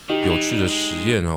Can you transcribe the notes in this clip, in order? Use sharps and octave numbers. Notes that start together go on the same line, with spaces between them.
D#3 D#4 G4
E3
G3
G#3